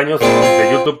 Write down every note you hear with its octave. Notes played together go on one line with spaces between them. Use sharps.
A#2 G#3 C4 D4 E4
C4 F4 G#5